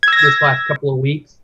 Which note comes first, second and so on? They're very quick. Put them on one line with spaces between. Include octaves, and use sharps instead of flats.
G#6 E6 A#6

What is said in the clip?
this last couple of weeks.